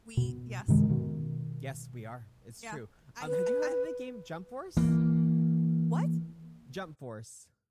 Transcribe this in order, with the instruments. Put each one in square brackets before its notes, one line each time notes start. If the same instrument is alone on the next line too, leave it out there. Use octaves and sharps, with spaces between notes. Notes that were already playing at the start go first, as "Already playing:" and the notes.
[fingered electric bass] B2
G2 C3 D#3 G#3
B2 D#3
[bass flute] B4
[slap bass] E3 A#3